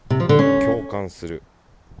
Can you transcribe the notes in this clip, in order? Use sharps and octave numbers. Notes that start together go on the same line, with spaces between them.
C3
F3
D3
C#4